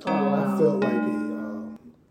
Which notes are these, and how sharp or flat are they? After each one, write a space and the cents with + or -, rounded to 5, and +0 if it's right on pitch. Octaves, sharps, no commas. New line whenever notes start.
G3 +35 C4 +45 C#5 +40
A3 +0 D#4 -45